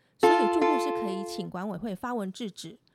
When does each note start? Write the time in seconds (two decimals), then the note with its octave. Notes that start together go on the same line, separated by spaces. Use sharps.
0.23 F4 A4
0.61 F4 A4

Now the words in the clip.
所以住户是可以请管委会发文制止，